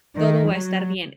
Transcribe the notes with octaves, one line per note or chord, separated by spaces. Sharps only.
D#3
F#3